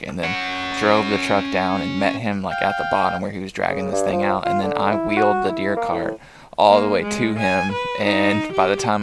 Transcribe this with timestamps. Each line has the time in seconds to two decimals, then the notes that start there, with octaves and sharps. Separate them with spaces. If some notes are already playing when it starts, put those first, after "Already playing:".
0.24 C#4 F#5
2.51 F5 G5
3.70 C#3
3.91 G2
4.13 F3
4.45 F4
4.63 D3
4.91 E4
5.17 F#4
5.49 E4
5.77 A#3
5.91 A2
6.69 A#3
7.02 G#3
7.39 G#5
7.72 B4
8.05 D#4
8.53 G4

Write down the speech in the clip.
and then drove the truck down and met him like at the bottom where he was dragging this thing out. And then I wheeled the deer cart all the way to him. And by the time